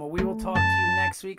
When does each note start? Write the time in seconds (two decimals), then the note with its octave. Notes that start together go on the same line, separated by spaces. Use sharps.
0.18 A3
0.55 F#2 A5